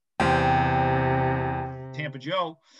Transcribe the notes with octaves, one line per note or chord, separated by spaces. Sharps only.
E2 C3 G4 C5 F5 G5